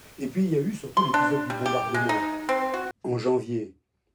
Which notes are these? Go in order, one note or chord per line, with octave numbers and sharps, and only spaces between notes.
C6
D4
G3
G4
G#3
D#4
C4
F#4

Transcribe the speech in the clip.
Et puis il y a eu surtout l'épisode du bombardement en janvier